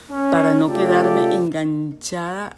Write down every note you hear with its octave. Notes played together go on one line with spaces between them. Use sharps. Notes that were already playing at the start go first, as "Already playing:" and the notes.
C#4
C#3 A3 F4 G4 A4 D5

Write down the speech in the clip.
para no quedarme enganchada